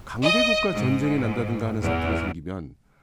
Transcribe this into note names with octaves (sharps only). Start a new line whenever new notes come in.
D#5
G#2
E2